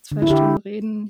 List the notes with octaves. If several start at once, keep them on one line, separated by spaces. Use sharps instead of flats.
D3
E4
D3 G4